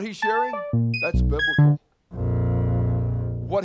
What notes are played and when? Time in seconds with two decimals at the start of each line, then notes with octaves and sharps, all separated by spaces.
0.22 A5
0.53 D5
0.73 A#2
0.94 D#7
1.14 B1
1.39 G#6
1.58 D3
2.14 A#1 F2